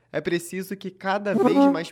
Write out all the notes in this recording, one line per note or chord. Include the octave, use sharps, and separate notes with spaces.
A3
G4
B3
G#4
C#4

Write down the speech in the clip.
é preciso que cada vez mais